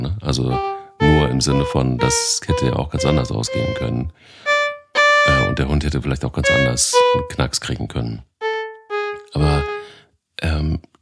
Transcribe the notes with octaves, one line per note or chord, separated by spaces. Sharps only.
G4
A4
B4
A#4
B4
C5
C5
D5
D5
C#5
B4
A4
G#4
G#4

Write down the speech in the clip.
Ne? Also nur im Sinne von, das hätte ja auch ganz anders ausgehen können. Äh, und der Hund hätte vielleicht auch ganz anders einen Knacks kriegen können. Aber ähm,